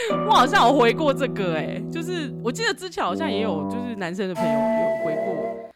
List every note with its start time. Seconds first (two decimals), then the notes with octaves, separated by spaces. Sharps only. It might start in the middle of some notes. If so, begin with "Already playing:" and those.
0.10 E2 F#3 B3 D5
3.07 G2
4.36 A#3 E5 A5
4.93 C2 A#2